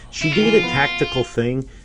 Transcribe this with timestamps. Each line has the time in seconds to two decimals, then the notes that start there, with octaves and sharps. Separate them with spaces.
0.21 E4
0.32 D#3 F4
0.43 E3
0.52 F3
0.63 B3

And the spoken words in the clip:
She did a tactical thing